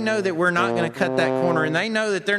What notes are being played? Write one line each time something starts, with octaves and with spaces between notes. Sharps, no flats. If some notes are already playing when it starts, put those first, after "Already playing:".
Already playing: A#2
A#2
C3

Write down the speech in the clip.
know that we're not going to cut that corner and they know that they're